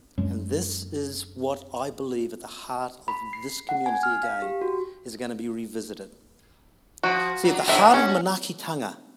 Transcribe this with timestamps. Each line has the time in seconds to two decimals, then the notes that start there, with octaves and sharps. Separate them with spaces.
0.18 F#2 G#3
3.08 B5
3.33 C7
3.69 F#5
3.86 G#5
4.03 F6
4.23 F5
4.42 G4
4.61 F#4
7.03 F3 F#4
7.44 F#3 D4
7.68 G#2 B2 A#3 D4 E5
7.94 C#4 D4 F#4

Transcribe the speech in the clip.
And this is what I believe at the heart of this community again is going to be revisited. See, at the heart of Manaki tanga